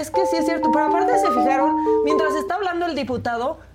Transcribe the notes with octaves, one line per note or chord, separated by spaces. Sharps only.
C5 A5
D#4
D#4 A#5
A5
G4 A5
F#5
D5 G5
D#6
D#4 F#5
G5
D#4 A#5
A4
G4 C6
C6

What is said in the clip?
es que sí es cierto. Pero aparte se fijaron, mientras está hablando el diputado,